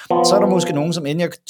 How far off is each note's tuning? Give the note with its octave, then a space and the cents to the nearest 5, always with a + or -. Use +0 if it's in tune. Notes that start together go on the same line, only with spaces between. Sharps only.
F3 -10 B3 +0